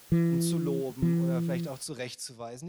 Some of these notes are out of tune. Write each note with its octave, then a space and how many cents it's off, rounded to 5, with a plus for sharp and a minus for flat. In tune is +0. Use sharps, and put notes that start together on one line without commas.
E3 +35
E3 +45